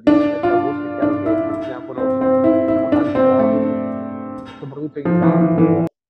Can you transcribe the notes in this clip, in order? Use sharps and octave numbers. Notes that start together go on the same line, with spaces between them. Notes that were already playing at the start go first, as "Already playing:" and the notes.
D4
F4
D4
E4
E4
C4
C4
E4
E4
D4
C4
A3
F3
E3
E3
E3